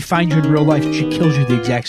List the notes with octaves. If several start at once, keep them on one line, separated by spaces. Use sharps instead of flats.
D#4
C#4
D#3
B5
G4
D#5
B3
G#5
D5
G#5
F4
F#5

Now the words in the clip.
finds you in real life and she kills you the exact